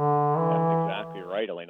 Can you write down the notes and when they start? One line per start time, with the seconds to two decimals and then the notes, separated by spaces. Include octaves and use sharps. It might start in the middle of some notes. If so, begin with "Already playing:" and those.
Already playing: D3
0.37 E3